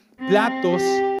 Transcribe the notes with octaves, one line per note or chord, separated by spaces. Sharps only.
C4
G4